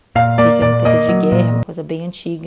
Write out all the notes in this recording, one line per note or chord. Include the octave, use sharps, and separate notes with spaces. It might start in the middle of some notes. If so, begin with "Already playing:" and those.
A#2 F5
A#3 D5
A#2 D5
A#3 D#5
F#3
A#2